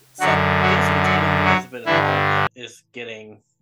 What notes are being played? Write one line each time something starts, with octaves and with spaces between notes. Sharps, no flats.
F#2 D3 F#3 F#4
F#3 F#4
F#3 F#4
F#3 F#4
G2 D3 E3 E4